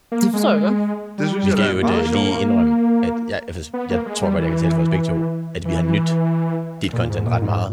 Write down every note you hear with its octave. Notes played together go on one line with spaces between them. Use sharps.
A#3
G#3
G3
A#3
B3
A#3
G#3
G3
E3
E3
A#2
G#2
A#2
G#2